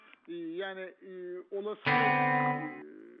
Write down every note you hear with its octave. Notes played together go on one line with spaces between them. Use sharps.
D3 B3 C4